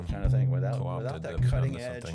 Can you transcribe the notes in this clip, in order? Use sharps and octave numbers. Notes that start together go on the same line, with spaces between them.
D#3
C3
B2
C3